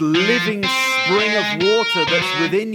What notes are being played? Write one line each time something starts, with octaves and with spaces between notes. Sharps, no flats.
F3
C4
G#3
A#4
F3
F#3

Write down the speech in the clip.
living spring of water that's within